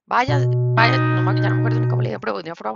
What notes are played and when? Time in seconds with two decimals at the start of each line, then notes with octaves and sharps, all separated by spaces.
0.28 B2
0.78 D#4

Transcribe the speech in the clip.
Vaya, vaya, no, ya no me acuerdo ni cómo le dijeron, pero de una forma